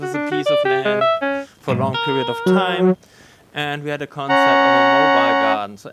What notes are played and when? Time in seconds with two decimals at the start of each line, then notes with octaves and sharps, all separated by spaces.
0.02 F#4
0.14 D4
0.32 F#4
0.46 D5
0.65 G4
0.85 G#3
1.01 E5
1.22 C#4
1.69 B1 G#2
1.94 A#4
2.46 F#3
4.29 C#4 F#5 A#5